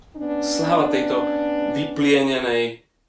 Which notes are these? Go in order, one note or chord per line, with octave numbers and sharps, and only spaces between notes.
B3 C#4 D4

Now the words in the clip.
Sláva tejto vyplienenej,